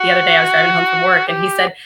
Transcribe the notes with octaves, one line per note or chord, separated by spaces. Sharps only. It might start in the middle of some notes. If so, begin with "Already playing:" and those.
Already playing: F#4
G4